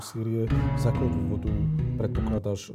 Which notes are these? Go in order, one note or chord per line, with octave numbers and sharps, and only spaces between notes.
A#1 C#3
E2
D#3
B2
A2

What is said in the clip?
Sýrie. Z jakého důvodu předpokládáš,